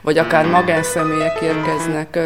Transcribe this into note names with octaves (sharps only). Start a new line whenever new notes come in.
A#2
G2
A6
B4
D#6
E5
A4
D#3
B5
E3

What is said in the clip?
vagy akár magánszemélyek érkeznek